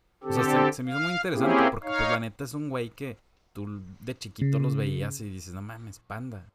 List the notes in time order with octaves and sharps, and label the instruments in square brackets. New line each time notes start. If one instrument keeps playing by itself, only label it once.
[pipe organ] D3 C4 G4 A4
F5
A#3 C4 C#4 E4 G4 G#4
D#4 C#5 F5
[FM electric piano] C#3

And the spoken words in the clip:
O sea, se, se me hizo muy interesante porque pues la neta es un güey que tú de chiquito los veías y dices, no mames, panda.